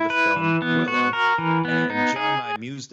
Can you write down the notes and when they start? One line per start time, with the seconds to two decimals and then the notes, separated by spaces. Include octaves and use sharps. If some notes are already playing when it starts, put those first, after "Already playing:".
Already playing: E4
0.10 B4
0.36 E3
0.62 B3
0.88 F#4
1.13 A#4
1.38 E3
1.65 B3
1.90 D#4
2.16 G#4